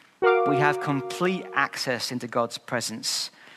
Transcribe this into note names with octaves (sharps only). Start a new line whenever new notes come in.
F#4 A#4 F5 D6